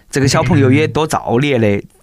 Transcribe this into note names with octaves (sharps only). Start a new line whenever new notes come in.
B2
C#3
B2
A2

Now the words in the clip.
这个小朋友也多造孽的，